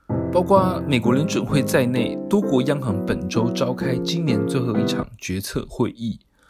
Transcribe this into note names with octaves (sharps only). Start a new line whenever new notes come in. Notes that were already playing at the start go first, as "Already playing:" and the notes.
F2 C3 E3
F2 C3 E3
G#2 D#3 G3 C4
G#2 D#3 G3 C4
D3 G3 C4 E4 A4
D3 G3 C4 E4 A4
F#3 B3 E4
F#3 B3 E4
C#3 F3 A#3
C#3 F3 A#3
C3 D#3 G3 B3 E4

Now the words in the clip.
包括美国联准会在内，多国央行本周召开今年最后一场决策会议。